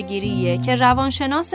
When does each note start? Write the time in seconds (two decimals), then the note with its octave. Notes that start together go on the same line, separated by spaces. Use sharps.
0.24 B2